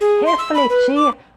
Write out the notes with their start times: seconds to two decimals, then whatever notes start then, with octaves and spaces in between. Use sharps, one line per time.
0.01 G#4
0.26 C6
0.39 E6
0.54 B5
0.70 B4
0.96 D6